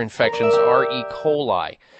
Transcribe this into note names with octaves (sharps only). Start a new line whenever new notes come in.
A#4
D5
E5
G4